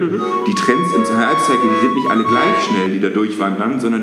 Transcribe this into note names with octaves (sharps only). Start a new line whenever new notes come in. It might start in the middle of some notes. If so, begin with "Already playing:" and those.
C#4 F#4 A#4 D#6
C#6
B5
C#6
E4 A#4 C#5
C#6
E4 B4
B5
C#6
D#6
C#6
C#4 E4 A#4
B5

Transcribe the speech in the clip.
Mhm. Die Trends im Hype Cycle, die sind nicht alle gleich schnell, die da durchwandern, sondern